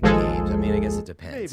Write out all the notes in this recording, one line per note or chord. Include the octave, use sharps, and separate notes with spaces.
A1 D#2 F3 G#3 G#4 A4